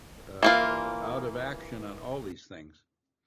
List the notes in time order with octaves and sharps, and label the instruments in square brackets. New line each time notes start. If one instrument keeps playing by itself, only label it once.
[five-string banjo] E3 A#3 F4